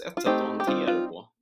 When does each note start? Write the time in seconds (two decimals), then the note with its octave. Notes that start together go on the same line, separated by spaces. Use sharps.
0.17 F4
0.26 A3 C4 D#4 G4
0.60 G4
0.67 G3 C4 D#4 F4
0.87 F4